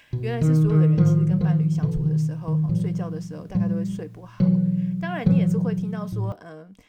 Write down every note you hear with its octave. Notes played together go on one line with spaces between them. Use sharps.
B2
D#3
D#3
A2 D#3 F3
F#3
D#3 F3
B2 D3 E3
D#3
D#3
A#2 E3 F#3
A#2 F3 G3
B2 E3 F#3
A#2 E3 F#3
A2